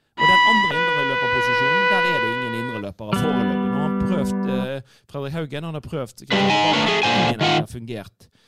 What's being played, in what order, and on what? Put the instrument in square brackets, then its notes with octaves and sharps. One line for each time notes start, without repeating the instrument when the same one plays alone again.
[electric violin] B5
B4
[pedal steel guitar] G3 B3
[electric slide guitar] G3 G#3 B4
D#4 D#5 G#5
A3 D4 A#4 B4 C#5
A3 G#4
A#2 D3 D#3 C5 G#5
D#3 F4 F#5